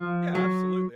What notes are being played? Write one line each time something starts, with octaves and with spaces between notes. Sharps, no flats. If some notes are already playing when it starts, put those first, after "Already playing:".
Already playing: F3
F#3